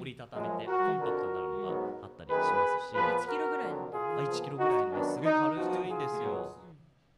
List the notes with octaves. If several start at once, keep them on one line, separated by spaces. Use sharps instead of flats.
F#2 F3 G#3
F#4 A#4
F2 D3 F3 F#4 A#4
G#2 F#3 B3
F#2 D#3 A#3 G#4 B4
A#2 F3 B3 G#4 B4
F#4 A#4
F2 D3 F#3 A#3
F4 G#4
A#2 F3 B3
D#4 F#4
F#2 D#3 F#3 B3 D4
D#4
F#2 F3 B3 D#4 F#4
F4 G#4
B2 F#3 B3